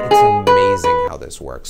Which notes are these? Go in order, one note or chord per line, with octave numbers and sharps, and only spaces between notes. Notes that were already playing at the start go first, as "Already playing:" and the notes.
Already playing: G#2 G#3 B3
G#4
B4
B4